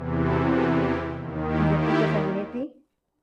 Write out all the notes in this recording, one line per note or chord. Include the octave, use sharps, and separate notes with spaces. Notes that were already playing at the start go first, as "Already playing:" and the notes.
Already playing: E2 C3 E3
F#4 A4
F#4 A4
E4 G4
D#2 D#3
E4 G4
E4 G4